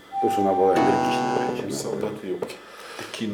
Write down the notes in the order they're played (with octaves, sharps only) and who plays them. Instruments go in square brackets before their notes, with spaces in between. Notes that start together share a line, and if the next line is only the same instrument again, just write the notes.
[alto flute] G5
[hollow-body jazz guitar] C#2 E4 F#4 [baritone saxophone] B2